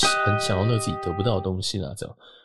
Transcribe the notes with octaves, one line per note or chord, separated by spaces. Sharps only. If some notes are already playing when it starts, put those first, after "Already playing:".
G4 D#5 F#6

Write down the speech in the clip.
很想要那个自己得不到的东西啦，这样，